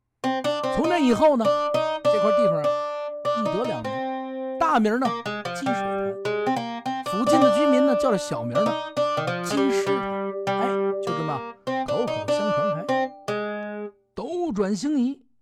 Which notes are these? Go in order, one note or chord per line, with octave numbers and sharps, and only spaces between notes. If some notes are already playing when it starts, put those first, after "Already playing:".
C4
D4
C4
D#4
D4
D#4
D4
D4
D4
D#4
D#4
C4
A#3
G#3
F3
G3
G#3
C4
A#3
C4
D4
D4
C4
D4
D4
D#4
D4
D#3
F3
G#3
G3
G3
G3
A#3
C4
D4
D#4
D4
C4
G#3